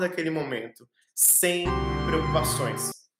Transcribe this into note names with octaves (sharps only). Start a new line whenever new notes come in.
C2 A#2 D3 F#4 G4 C6